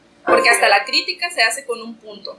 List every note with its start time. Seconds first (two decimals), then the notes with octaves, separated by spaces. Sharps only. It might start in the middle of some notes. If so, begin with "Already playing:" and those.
0.28 C5